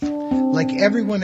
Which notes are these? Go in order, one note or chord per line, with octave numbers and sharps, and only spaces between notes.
D4
C4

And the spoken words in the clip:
Like everyone